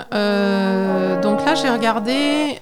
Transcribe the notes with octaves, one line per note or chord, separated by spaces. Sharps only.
A#3
D#3 C#4
D2 C3 D#3 F4 E5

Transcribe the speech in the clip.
euh, donc là j'ai regardé